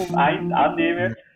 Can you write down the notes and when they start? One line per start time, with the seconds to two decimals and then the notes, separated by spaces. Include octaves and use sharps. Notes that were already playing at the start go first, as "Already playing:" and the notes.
0.09 F3
0.24 D#3
0.38 F3
0.58 D4
0.79 D4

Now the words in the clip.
eins annehme,